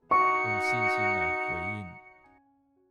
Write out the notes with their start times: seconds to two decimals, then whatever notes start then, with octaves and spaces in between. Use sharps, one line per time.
0.11 D#4 F#4 C#6 C#7